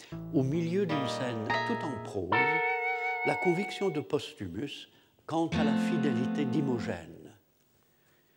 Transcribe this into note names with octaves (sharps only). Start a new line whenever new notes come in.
A1 E3
A#2
G3 A#3 D#4
A#2 G#4 E5 A#5
A4 A#4 F#5
F3 A3 B3 C4